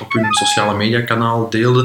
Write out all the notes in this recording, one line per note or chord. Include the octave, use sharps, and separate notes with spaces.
C#6
E5
A5
D#6
G#5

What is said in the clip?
op hun sociale media-kanaal deelden.